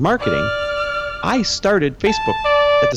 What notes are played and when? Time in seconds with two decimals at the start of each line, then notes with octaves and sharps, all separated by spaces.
0.20 D5 F6
2.06 A5
2.45 D5